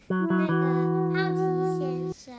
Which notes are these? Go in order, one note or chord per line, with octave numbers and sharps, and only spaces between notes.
F#3
E4
F#3
E3 F#4